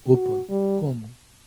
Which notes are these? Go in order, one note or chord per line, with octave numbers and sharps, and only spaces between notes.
F#4
G3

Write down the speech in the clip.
Opa, como?